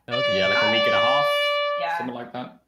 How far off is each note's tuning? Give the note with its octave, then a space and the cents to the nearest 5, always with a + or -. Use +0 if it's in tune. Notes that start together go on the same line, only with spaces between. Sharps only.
D5 -20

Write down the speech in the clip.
okay. Yeah, like a week and a half, Yeah. something like that.